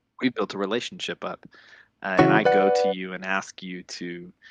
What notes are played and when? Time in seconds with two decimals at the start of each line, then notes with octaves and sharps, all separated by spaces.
2.19 C#3 E3 E4 F#4 C#5
2.45 B4 D5 F#5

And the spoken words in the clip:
we built a relationship up uh, and I go to you and ask you to